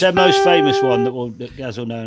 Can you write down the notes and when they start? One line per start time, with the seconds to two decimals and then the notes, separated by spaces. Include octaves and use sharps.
0.17 G4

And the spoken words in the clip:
their most famous one that will that Gaz will know?